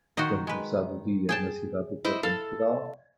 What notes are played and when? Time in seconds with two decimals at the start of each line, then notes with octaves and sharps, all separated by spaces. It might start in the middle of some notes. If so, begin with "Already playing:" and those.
0.17 D#3 F#4 C5 D#5
0.47 G#3 B4
1.29 G#4 G5 A5
2.05 E4 C5 D#5
2.23 A4 F5